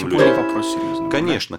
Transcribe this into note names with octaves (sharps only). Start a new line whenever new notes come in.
C#4 E4 G4 A#4 C5